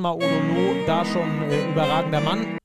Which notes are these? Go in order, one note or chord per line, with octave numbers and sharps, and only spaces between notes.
B2 F#3 A#3 C#4 C#5
A#4
E3 G#3 B3 D#4
D3 G3 C4 B4
C5
E3 G3 A#3 D5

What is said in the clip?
Maodolo, da schon äh, überragender Mann.